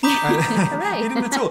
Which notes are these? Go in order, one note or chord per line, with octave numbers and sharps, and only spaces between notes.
A#5 B5 D6 D#6 G6 B6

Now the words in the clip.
he didn't at all.